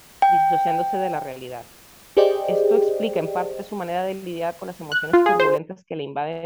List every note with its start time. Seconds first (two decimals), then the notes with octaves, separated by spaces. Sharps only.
0.22 G5
2.17 G4 G#4 C5 D5 D#5 G5
4.92 F#6
5.13 F4
5.26 G#4
5.40 C5